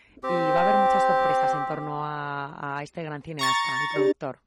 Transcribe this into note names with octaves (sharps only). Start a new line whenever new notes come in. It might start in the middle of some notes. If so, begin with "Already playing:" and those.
C4 G4
A#5 C#6 A6
D4 G4 D5